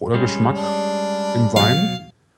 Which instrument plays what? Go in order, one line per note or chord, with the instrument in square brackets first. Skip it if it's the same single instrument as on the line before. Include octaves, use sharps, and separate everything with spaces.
[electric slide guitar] G3 G#3 C#4
[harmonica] D4
[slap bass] B2 F#3 [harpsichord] F5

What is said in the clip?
oder Geschmack im Wein.